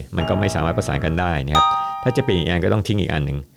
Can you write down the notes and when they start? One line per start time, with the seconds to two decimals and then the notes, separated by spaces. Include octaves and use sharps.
0.18 A#1 F7
1.55 G5 A#5 D#6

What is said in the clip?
มันก็ไม่สามารถประสานกันได้นะครับถ้าจะเป็นอีกอันก็ต้องทิ้งอีกอันหนึ่ง